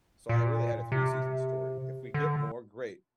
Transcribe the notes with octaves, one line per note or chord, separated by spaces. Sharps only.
A#2
C3
D3